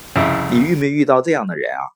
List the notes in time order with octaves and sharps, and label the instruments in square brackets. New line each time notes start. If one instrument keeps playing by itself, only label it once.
[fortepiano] C2 F2 C#3 E4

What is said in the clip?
你遇没遇到这样的人啊？